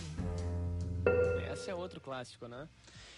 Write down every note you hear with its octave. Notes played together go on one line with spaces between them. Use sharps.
F2
B4